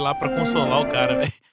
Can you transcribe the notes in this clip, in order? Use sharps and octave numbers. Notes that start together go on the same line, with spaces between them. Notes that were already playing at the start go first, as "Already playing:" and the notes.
Already playing: G5
C4 F5
A#3
F3
D3 D5
C3
D3
C4
C4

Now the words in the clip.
lá pra consolar o cara, velho.